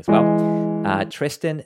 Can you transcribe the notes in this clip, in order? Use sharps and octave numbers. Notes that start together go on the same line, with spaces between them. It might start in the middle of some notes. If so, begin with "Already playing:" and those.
E3 G#3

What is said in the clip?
as well. Uh, Tristan